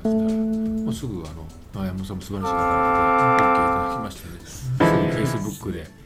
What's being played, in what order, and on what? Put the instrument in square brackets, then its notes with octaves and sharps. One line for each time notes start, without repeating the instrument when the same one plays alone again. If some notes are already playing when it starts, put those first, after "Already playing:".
[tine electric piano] A3
[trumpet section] C4 A4 F5 D6
[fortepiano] D3 E3 F3 G#3 D#4 E4